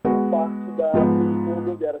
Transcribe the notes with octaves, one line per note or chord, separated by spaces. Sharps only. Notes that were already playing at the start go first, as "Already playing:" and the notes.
G#3 B3 F#4
G#2 F3 G#3 B3